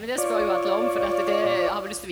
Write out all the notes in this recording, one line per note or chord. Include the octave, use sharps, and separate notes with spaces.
F4 C#5 D5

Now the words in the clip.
men det spør jo alle om. For det, det har vi lyst til